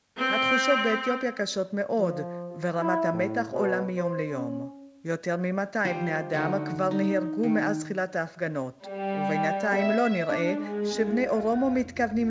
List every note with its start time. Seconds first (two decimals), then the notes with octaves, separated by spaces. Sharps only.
0.17 C4
1.96 F3
2.78 E4
3.12 A2
3.51 B2
3.97 C5
4.30 C#4
5.85 F3 G3 C5
6.33 D3 A3 D#4 F#4
6.91 D#4
7.43 D#3
8.86 G3
9.74 E5
10.28 D4
10.60 G#3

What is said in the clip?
התחושות באתיופיה קשות מאוד, ורמת המתח עולה מיום ליום. יותר מ-200 בני אדם כבר נהרגו מאז תחילת ההפגנות, ובינתיים לא נראה שבני אורומו מתכוונים